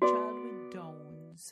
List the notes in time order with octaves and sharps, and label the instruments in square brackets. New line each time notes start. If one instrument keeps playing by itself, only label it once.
[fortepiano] B3 D5 [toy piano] F#4